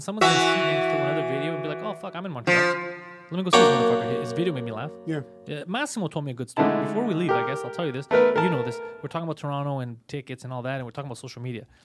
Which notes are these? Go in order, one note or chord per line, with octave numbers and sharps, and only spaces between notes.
E3 F#4 E5
F3
F#2 A#3 D4 C#5 F#5 G5
D3 G#3 A3 D#4 E4 A5
G4 A#4
A3 B3 A#4 B4
A#4 A5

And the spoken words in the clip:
Someone's going to see him through another video and be like, "Oh fuck, I'm in Montreal. Let me go see this motherfucker. Here. His video made me laugh." Yeah. Uh, Massimo told me a good story. Before we leave, I guess I'll tell you this. You know this. We're talking about Toronto and tickets and all that, and we're talking about social media.